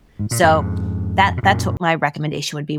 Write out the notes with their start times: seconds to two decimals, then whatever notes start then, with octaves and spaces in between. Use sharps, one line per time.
0.19 G#2
0.31 A#2
0.43 F2 G#2
1.37 B2
1.43 F#2 A#2